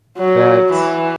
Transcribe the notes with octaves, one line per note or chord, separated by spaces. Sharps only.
F#3
E3